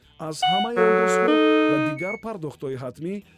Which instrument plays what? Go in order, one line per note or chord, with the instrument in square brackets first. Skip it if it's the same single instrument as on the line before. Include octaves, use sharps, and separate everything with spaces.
[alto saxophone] F#5
[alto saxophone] F#3 [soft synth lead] A4
[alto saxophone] D#4
[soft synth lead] C#7